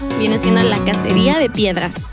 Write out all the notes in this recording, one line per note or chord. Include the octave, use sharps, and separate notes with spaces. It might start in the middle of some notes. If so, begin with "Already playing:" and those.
Already playing: C#4
B2
B2
F#3
B2
F#3
G#2
F#3